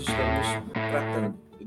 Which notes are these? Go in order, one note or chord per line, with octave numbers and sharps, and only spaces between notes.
A2
A2